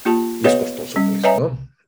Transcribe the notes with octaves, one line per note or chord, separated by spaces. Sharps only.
A#3 F4 G4 A5
B3 G4 B4 C#5 D#5 F5
G3 C#4
B4 C#5 D#5 E5 G#5 A#5